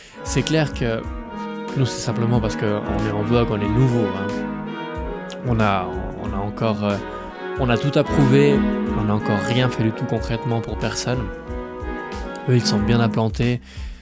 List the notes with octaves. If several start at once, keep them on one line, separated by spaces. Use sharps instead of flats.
D#3 A#3 C#4 B4
G#3 C#4
E3 A#3 D#4
G#3 D#4 A#4
F#3 B3 D#4
D#3 G#3 B3
D#3 A#3 C#4 B4
E3 G#3 C#4
D#3 A#3 D#4
D#3 A#3 D#4
G#3 B3 D#4 B4
D#3 G#3 B3
E3 B3 D#4 A#4
F#3 C#4 G#4
E3 A#3 D#4
F#3 C#4 F#4
G#3 B3 D#4 E4
G#3 D#4
F#3 B3 D#4 G#4
F#3 C#4 F#4
F#3 C#4 G#4
D#3 G#3 B3 D#4 E4
G#3 B3 D#4 F#4
D#3 A#3 D#4
G#3 C#4 G#4
F#3 B3 D#4
F#3 C#4 A#4
D#3 G#3 D#4 A#4
F#3 C#4
E3 A#3 C#4 B4
F#3 B3 D#4
D#3 F#3 B3 D#4 G#4
F#3 C#4
D#3 G#3 B3 F#4